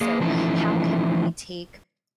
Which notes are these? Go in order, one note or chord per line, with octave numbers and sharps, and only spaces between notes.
A#3 G#4
E3 F3 A3 C#4 D#4 E4